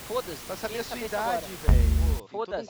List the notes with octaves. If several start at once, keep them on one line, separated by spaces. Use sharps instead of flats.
G1 D2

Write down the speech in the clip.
Foda-se. Pra saber a sua idade, velho. Todo um Foda-se.